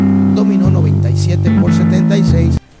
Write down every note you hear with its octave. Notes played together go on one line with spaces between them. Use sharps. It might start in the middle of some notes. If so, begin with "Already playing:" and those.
Already playing: G2 D3 G3 C4
G2 D3
A3
G3
E3 A3
E2 C3